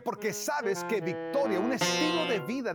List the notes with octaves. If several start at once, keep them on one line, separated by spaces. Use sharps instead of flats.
G#3
A#3
F3
E3
A2
B2 F3